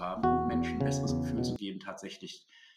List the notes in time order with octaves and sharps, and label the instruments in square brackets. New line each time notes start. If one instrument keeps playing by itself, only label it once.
[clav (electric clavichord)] E2 F#4
E2
C#3
E2
B2